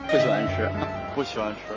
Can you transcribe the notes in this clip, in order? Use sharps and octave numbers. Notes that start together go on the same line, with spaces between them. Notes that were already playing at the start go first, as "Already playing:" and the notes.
Already playing: C#4
D#5
D3 E5
F#2
G#3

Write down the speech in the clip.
不喜欢吃，不喜欢吃